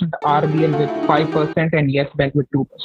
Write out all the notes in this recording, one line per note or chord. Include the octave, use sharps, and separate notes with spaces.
A4
F#3 G#4
G4
D3
F#4
A3 F4
E4
D3
D#4
E3 D#4
G4